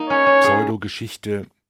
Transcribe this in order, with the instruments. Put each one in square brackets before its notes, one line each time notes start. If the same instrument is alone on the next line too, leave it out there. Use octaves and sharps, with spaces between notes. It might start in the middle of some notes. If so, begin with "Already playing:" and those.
Already playing: [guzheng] A#3 D#4
[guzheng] C#4 [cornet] C#5
[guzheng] C#4
G#4